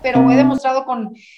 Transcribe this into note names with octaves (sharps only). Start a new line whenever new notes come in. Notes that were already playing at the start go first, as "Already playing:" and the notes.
C3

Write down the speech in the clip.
Pero he demostrado con,